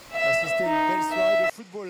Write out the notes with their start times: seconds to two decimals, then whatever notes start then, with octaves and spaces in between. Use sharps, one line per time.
0.12 E5
0.65 D#4
1.11 E5